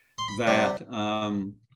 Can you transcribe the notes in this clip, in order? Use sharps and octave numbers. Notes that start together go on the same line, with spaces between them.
C6
B5
C3 G3 D4 D5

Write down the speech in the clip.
that um,